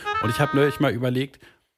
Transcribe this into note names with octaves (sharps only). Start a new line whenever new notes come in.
G#4
A4
D#4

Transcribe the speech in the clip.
Und ich habe neulich mal überlegt,